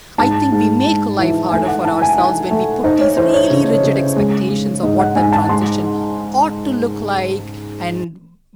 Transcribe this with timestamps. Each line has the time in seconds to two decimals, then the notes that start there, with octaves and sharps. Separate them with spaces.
0.18 G#2 A5
0.52 G#2
0.85 G#2
1.19 E3
1.51 A3 G#5
1.68 F#5
1.85 E4 A5
2.02 G#5
2.18 E4 G#5
2.51 A3
2.84 D#4 C5
3.01 C#5
3.17 E3 C5
3.34 C#5
3.50 C#3
3.83 C#3
4.16 G#3
4.50 G#3
4.83 G#2 D#5
4.99 F#5
5.16 G#2 G#5
5.32 A5
5.49 G#3 C6